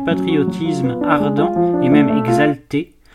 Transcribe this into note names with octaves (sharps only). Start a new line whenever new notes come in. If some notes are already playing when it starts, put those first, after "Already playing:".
Already playing: C#4
F#3
F#4
F#3
F4
B3
D4
G#3
F4
F3
D4
A3
A3
F4